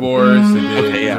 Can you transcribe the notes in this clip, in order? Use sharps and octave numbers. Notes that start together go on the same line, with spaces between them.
G#3
C#4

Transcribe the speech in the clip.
Wars. They did okay, yeah.